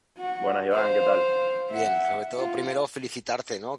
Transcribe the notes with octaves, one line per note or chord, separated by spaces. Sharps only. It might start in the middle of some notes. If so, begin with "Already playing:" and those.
F#4
C5 F5
E5 F#5
F4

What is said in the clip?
Buenas, Iván, ¿qué tal? Bien, sobre todo primero felicitarte, ¿no?